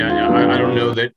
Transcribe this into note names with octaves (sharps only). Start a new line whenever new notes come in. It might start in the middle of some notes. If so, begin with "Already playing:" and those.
Already playing: D#2 D#3 G#3 C#4
F4
G2 D3 F#3 B3 D4
F#4